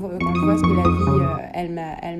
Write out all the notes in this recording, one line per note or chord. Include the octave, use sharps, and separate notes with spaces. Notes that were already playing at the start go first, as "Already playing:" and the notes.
F2 C#6
D#6
D#3
F2 C#6
F2 D#6
C#3